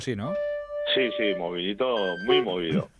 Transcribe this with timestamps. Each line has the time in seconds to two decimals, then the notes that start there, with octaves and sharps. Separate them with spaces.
0.23 D5
1.96 G6
2.29 F#4